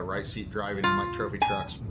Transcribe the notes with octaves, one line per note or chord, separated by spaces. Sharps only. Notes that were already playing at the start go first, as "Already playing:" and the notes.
F4
G#5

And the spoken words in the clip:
right seat driving in like trophy trucks.